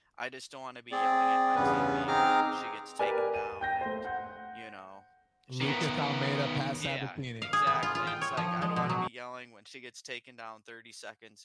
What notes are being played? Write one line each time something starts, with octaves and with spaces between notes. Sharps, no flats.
C4 G#4 D5
E2 G2 C#3 B3 C#4 B4
C4 D#4 G#4 A#5 D6 F6
G4 A#4 B4 D5 G#5
D#7
G5 G6 A#6
A3 C5
F#5 G6
D#3 B3
F5
G#4
B3
F4
F4
G5
C#5
F3
G#3
B2
F#3